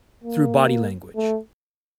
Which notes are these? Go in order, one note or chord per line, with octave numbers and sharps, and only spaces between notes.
A#3
A3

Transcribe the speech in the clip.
through body language,